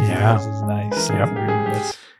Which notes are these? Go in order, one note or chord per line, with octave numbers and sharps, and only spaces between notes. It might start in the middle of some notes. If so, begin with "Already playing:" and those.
Already playing: G#4
B2
C#4
C#4
G#3
G#3
B4
E3 A#4
G#2 G#4
G#4
G#2 G4
G#2 G#4
G#2 G4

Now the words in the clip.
Yeah. this is nice. I agree with this.